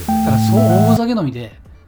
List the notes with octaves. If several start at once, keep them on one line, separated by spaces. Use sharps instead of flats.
A3 G5
A2
A2
E5
E3 F#5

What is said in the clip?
ただそう大酒飲みで